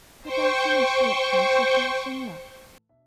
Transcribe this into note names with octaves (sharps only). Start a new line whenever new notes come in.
C5 G5 C#6